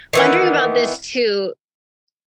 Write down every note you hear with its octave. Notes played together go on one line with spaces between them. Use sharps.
D#3 E3 B3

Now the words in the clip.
wondering about this too.